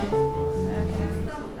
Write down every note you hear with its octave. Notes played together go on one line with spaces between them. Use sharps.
C#3 A4
E2
F#3
E2
E2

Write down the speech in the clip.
Ja, genau.